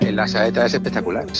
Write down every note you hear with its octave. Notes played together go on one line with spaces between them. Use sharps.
D2 A2 F#3 B3